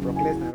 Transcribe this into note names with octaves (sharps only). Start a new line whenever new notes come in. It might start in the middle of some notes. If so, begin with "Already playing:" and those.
Already playing: E2 C#3 F#3
G#5